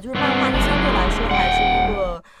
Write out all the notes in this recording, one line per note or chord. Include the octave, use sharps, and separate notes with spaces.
G2 B3 C4
F#1 G#3 D4
D#1
F#5 G5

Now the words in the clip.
就是漫画它相对来说还是一个